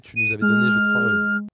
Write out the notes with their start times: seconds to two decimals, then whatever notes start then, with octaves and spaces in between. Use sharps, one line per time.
0.17 D#7
0.42 G#3 F6